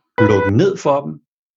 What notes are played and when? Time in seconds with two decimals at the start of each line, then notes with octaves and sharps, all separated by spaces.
0.18 B4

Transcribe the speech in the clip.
lukke ned for dem,